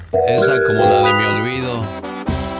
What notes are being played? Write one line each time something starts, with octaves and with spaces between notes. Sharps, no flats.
A#4 B4 D5 E5 F#5
G4 A#4 F6 F#6 G#6
F#4 G#4 B4 C5 F5 G5
B5 D#6 F#6 B6 F7